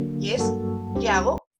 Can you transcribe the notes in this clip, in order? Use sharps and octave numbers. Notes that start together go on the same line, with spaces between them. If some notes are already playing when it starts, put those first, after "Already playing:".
Already playing: D3 F#3 A#3
G2 F#3 A#3 F#4 A4
D2 D3 G3 C4 G4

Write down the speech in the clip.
que es, ¿qué hago?